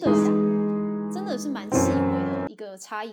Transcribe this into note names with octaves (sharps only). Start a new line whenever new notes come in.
E3 G#3 D#4 G#4
F#2 E3 C4